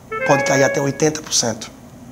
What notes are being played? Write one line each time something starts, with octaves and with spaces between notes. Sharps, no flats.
A4
C5
G#5
C#5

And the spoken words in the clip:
pode cair até 80%.